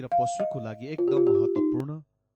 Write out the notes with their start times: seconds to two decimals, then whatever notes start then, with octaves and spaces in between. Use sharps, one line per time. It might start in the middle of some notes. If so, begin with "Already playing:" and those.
0.12 F5
0.40 D#5
0.98 F4
1.08 G4
1.17 F4
1.27 G4
1.35 F4
1.56 D#4